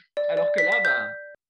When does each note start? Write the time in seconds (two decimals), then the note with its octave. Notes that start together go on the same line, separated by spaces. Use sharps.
0.17 D5
0.37 D5
0.58 B6
0.72 B6
0.85 G6